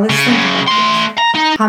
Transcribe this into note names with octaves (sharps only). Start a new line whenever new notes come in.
C#3
F#2 C#3
A3 C6
A#5
D#4